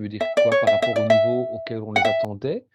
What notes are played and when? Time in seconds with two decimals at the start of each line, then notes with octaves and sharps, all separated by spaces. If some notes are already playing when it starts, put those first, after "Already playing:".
0.21 E5
0.37 D5
0.52 C#5
0.67 E5
0.82 E5
0.96 D5
1.10 E5
1.96 F#5
2.05 E5